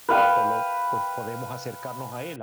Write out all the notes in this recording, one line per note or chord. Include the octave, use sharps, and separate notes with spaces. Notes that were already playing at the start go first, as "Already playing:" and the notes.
B4 F5 G5